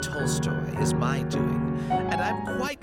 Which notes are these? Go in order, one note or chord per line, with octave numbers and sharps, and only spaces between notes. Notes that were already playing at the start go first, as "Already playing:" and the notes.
Already playing: D#2 C#3 F#3 A#3 C#4 F#6
F#6
D#2 C#3 F#3 A#3 C#4 G#6
F#6
D#2 C#3 F#3 A#3 C#4 A#5
D#2 C#3 F#3 A#3 C#4
G#2 F#3 C#4 F#5
G#5
G#5
A#5
F#3 C#4 F#6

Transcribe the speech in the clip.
Tolstoy is my doing, and I'm quite